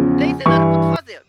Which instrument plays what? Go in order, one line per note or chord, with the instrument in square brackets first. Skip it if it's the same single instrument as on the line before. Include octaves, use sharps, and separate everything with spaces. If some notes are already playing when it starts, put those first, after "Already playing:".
Already playing: [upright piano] E2 C#3 F3
G2 E3 C#6